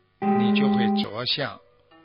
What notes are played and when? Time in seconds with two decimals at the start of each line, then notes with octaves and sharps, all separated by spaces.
0.22 G#3 G4